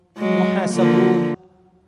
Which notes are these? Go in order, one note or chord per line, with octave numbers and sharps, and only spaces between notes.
F#3 G#3
D3 F3 A#3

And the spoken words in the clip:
محاسبون.